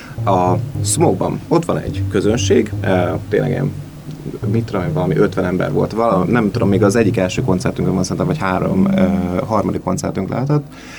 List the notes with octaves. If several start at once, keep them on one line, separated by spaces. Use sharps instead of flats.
A#2
A#2
G#2
G2
G2
G#2
A#2
D#3
F3
D#3
A#2
A#2
A#2
C3
D3
D#3
F3
G3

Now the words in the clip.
A Smoke-ban ott van egy közönség, tényleg ilyen mit tudom valami 50 ember volt, valami, nem tudom, még az egyik első koncertünkön van szerintem, vagy három, harmadik koncertünk lehetett,